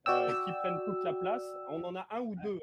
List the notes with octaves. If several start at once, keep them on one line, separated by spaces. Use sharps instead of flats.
F#4 D5 G5 E6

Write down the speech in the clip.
euh, qui prennent toute la place. On en a un ou deux.